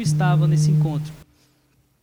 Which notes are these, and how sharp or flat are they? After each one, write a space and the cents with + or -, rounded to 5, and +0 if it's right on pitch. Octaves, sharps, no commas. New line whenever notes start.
D#3 -40